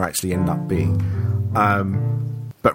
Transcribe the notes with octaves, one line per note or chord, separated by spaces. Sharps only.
D3 F3
E2 G2
G2 A#2
A2 C3
A#2 D3